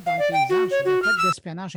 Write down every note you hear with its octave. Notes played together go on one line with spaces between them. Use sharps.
F5
D5
G5
F#4
C#5
F#4
F6
E6